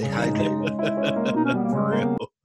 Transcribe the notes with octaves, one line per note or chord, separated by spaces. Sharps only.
C#3 G3
D#4
G#3
D#4
C#4
E4
C#4
A#3
B2 D#4
C#4
G3 B3
A#3
C#3 G#3
A#3
B3